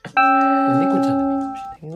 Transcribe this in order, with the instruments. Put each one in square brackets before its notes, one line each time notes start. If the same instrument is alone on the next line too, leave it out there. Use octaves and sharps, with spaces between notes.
[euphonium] C#4 [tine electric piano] G5 E6